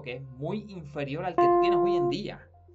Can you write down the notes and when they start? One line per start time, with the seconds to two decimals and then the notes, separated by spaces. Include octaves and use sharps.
1.38 F4